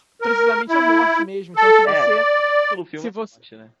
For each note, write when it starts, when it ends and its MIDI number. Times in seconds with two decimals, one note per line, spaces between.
0.22 0.62 70
0.69 1.22 64
1.56 1.85 69
1.86 2.73 74